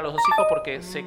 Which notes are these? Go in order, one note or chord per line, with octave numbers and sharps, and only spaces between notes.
A#5
D6
A5
D#5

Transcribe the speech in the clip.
los dos hijos porque se